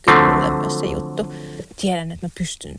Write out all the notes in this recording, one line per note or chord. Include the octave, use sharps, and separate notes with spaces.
D3 F3 F#3 A3 C4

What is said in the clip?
kyllä mulle myös se juttu. Tiedän, että mä pystyn